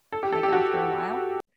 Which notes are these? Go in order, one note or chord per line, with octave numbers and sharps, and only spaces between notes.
A4
G4
A4
G4
F#4